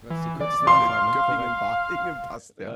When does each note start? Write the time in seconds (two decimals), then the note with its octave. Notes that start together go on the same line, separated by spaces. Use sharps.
0.10 E3
0.41 D5
0.67 F5 C6